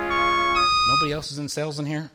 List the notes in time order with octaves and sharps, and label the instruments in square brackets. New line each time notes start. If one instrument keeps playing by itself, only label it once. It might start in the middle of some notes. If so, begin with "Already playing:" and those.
Already playing: [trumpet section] G#3 C#4 F4
C#6
D#6